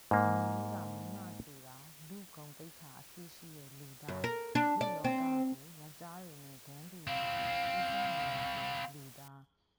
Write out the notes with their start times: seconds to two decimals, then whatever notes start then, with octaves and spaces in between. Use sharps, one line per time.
0.11 G#2 A#3
4.08 F#2
4.24 A#4
4.55 D4
4.81 D5
5.04 C4
7.07 C4 E4 F5